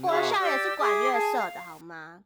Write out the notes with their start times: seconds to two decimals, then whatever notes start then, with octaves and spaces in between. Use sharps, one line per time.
0.08 F#4 G#4 E5 F5
0.39 G4 D5 E6
0.78 G#4 E5 D6 D#6
1.12 G#4 G#5 A5
1.35 F5